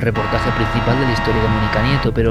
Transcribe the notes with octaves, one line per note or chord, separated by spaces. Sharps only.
E2 C#3 A#3 C#4 E5 A#5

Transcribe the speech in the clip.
reportaje principal de la historia de Mónica Nieto. Pero